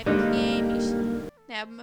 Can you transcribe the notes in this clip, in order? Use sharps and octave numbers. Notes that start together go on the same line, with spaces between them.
G#2 D3 G3 A#3 D#5